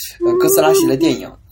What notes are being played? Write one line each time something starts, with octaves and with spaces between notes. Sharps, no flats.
F4
F#4
G4
G4
E4
E4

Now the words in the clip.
呃哥斯拉系列电影。